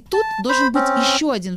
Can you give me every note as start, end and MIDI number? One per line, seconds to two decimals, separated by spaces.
0.14 0.40 81
0.49 0.67 72
0.49 0.67 83
0.75 1.16 60
0.75 1.16 61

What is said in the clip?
тут должен быть еще один